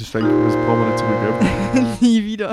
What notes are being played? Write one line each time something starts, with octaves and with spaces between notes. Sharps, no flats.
A#2 D#4 F4 G4 C5